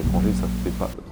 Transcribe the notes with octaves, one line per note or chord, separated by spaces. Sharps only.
A#1 F#3